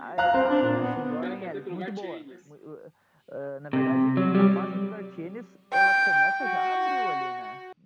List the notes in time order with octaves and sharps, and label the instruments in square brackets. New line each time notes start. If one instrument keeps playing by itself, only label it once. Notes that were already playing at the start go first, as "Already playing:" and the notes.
[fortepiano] F5 A#5 F#6
C4 C5
[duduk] D4
A#2
B3
[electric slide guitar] C3
F#3
G3
[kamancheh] G5
F#4